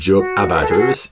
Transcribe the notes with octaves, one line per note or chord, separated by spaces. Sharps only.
F#4
B4
A4
G#4
F#4